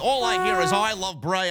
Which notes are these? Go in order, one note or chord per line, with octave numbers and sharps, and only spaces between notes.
F#4